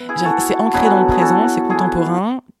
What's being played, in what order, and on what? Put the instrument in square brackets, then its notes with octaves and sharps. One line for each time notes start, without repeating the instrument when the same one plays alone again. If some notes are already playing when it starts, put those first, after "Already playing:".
Already playing: [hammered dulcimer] B3 B4 E5
E4 G#4
F#4 A4
B2 F#3 B3 D4 G#4 B4
F#4 A4
E4 G#4
F#4 A4
E4 G#4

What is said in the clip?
c'est ancré dans le présent, c'est contemporain.